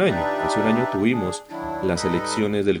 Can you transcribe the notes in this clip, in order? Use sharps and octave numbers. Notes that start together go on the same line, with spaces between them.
D4 D#4 G4 B4 D5 E5
D4 G#4
D#3 F#3 D4 E4
G3 D#4 A4 B4 D#5 B5